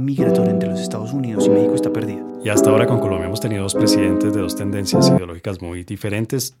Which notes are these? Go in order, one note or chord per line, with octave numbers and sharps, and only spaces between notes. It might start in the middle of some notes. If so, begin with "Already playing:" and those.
F#3 B3 E4 G4
G3 B3 D#4 G#4
G#3 C#4 E4 G4
G#3 C4 D#4
C#3 F#3 A3 C4 F4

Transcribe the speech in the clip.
migratorio entre los Estados Unidos y México está perdida. Y hasta ahora con Colombia hemos tenido dos presidentes de dos tendencias ideológicas muy diferentes